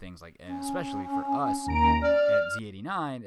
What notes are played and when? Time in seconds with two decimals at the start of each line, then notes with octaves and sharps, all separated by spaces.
0.47 C#4
1.67 D#2 A#5 D7
2.02 D5 F6